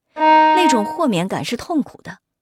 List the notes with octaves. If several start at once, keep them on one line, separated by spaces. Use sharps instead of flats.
D#4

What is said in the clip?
那种豁免感是痛苦的，